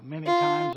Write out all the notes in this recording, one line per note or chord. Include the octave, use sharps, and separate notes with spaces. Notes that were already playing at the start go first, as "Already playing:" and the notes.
F4